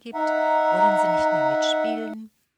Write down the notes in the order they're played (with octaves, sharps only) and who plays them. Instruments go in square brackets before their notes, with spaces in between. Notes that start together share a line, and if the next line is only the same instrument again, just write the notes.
[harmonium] D#4 E5 F#5 [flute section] A#5